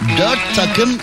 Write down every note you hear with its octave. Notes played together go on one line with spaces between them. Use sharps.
E3
F#3
A3
G#3
F#3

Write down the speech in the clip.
4 takım